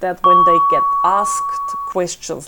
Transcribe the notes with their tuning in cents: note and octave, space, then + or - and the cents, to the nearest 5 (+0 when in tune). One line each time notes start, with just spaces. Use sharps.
C#6 +20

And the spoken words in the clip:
that when they get asked questions